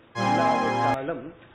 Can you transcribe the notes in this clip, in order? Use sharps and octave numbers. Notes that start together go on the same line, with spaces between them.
A#2 G3 C4 G#5 C6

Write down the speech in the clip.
இல்லாவிட்டாலும்